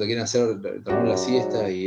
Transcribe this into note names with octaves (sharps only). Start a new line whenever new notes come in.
F#2 F#4 G4 D5
G#2 F#3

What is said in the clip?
te quieren hacer dormir la siesta y